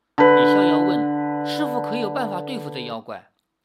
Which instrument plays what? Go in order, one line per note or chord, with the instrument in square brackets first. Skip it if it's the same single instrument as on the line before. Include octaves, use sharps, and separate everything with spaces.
[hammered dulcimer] D3 B4